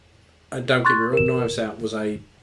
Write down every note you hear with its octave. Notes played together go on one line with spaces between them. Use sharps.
C6 C#6 F#6 A6
A#4 E7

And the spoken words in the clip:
and don't get me wrong, Knives Out was a